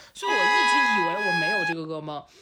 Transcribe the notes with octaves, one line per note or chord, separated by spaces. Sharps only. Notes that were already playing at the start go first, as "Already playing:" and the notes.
G#4 B5
G#5